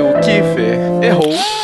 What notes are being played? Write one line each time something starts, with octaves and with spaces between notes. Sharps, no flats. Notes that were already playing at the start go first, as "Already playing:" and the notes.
Already playing: C5 D5
E3 E5
F3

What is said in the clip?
o Kiefer errou